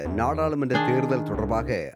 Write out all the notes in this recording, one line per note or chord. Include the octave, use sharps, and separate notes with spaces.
E2
D#3 D4 G#4
C2